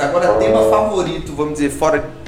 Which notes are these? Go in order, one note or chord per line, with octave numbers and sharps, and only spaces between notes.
G#2
A2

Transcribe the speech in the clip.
Agora, tema favorito, vamos dizer, fora